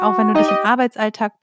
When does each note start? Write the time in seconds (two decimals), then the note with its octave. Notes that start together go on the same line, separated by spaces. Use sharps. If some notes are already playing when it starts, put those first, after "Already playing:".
Already playing: F#4
0.34 D#4 G4 D#5
0.48 D#5